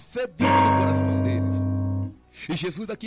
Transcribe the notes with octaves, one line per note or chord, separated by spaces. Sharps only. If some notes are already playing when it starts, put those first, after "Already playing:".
G2 C4 D#4 C#5 A#5